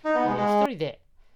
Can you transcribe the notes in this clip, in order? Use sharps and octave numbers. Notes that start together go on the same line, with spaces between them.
D#4
B3
G#3
G#3